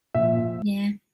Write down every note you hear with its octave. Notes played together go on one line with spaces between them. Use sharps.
A#2 F3 E5